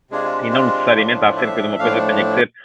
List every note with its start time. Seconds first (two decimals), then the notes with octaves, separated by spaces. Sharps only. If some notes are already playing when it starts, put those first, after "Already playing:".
0.11 C3 G#3 D4 F4 G#4
0.24 F4
0.51 F4
0.95 A2 F3 A3 D4 F4
1.37 E5
1.79 A2 F3 A3 D4 F5